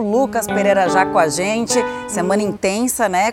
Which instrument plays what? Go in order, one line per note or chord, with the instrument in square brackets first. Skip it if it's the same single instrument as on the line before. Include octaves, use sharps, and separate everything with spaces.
[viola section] G#3
[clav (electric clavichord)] G3 [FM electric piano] C4 F#5
[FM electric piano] D3 [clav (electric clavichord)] D4 G4 A4
[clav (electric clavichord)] B3 A5 A#5 [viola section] B4
[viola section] G#3